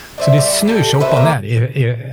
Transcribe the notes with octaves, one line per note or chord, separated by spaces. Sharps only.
D4 C5 E5
G3
G4 A4
B4 C5 D5 E5
A#3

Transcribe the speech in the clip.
Så de snur seg opp og ned i, i